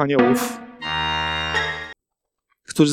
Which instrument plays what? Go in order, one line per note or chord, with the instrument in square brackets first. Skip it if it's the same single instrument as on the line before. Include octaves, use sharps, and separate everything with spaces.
[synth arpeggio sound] A#3 B3
[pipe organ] D#2 A#5 C6
[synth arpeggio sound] A4 G#6 A#6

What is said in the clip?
aniołów, którzy